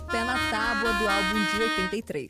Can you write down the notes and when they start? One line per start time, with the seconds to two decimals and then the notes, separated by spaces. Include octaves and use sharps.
0.09 F4
0.34 D#4
0.53 D#4
0.58 C#4
0.84 F4
1.09 D#4
1.34 D#4
1.59 D#4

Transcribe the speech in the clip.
Pé na Tábua, do álbum de 83.